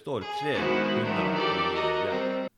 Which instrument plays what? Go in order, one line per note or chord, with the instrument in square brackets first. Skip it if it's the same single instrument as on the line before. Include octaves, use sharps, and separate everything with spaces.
[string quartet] G#4
D#3 G#3 B3 E4 F#4 C5
D#3 E3 F#3 D4 A#4
G4 A4 A#4 D5
F#4 A#4 D#5
G3 C4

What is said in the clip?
står tre hunder igjen.